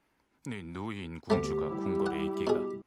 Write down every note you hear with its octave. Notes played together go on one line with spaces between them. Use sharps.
D2 A3 B3 C4 G4
G3 E4
F#5
B2 G#4